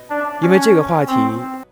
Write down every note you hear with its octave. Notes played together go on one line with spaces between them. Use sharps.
D4
C#4
C4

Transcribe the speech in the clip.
因为这个话题